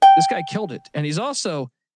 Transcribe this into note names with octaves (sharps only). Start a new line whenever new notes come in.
G5